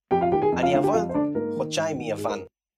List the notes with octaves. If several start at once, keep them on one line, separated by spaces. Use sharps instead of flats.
F2 G4 G5
F4 F5
D#3 G4 G5
G#4 G#5
F2
F4 F5
D3 F4 F5
G4 G5
F2 F4 F5
C5
D3 D4 D5
G#2 A#3 A#4
D#3
G#2
D#3
G#2 G#4
A#4